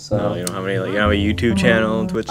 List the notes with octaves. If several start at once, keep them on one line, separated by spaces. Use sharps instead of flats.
A#2
F2
G3
F#3